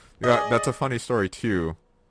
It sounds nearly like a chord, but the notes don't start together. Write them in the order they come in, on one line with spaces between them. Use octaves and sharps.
D#5 D5 G#4